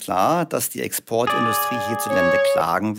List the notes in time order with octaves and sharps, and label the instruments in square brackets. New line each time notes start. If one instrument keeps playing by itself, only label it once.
[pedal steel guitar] G#4 D5
[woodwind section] C#5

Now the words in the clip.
klar, dass die Exportindustrie hierzulande klagen